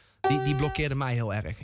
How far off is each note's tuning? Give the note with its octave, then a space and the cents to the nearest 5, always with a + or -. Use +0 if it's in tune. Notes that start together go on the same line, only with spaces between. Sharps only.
G4 -35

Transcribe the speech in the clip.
Die, die blokkeerden mij heel erg.